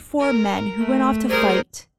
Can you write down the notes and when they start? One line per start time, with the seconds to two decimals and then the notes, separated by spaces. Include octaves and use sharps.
0.20 A#4
0.79 A3
1.29 G3 G#4 A#4 C5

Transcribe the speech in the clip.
four men who went off to fight